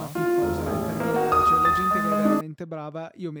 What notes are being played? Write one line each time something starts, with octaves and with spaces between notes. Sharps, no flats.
F4
E1
A1
A#3
F#4
D#6
A6
G#3
G#3
D4